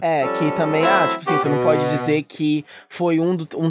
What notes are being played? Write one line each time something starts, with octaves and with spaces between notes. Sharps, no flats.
F3 G3 C#4 A4
E3 F#3 A3 C4 E4
B3 C#4 F#4 G4
B2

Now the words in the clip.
É, que também, ah, tipo assim, você não pode dizer dizer que foi um, um